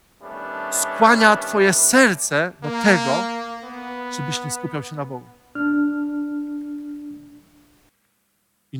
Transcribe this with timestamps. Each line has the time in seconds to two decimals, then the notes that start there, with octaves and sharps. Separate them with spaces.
0.22 D#3 G3 A3 B3 C#4 D4
2.63 A#3
3.64 B3
5.55 D4 F6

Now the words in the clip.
skłania Twoje serce do tego, żebyś nie skupiał się na Bogu? I